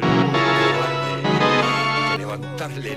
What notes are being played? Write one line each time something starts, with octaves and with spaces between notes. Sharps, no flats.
C#3 E3 F#3 A#3
E4 F4 G#4 A#4 C#5 A5
B4 E5
D#3 F#3 G#3 B5
B3 D#4 G#4 A4 C5 D#5
A3 F5 C#6